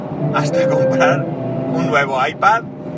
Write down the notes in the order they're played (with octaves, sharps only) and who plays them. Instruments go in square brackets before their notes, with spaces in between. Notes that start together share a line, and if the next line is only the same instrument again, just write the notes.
[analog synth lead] D3 [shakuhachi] E5
[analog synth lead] D3 [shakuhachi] D5
[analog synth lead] E3 [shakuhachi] C5
[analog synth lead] D3
C3
[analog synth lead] D3 [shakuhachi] E5
[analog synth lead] E3 [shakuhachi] F5
[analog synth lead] C3 [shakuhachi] E5
[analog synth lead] B2
C3
C3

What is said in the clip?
hasta comprar un nuevo iPad